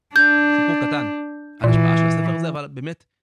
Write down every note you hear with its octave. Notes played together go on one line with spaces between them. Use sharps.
D4 G6
A#2 E3